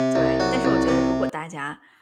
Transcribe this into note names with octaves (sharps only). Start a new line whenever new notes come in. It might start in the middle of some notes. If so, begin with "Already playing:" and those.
Already playing: C3
C2
F#3
C2
C3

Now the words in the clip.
对，但是我觉得如果大家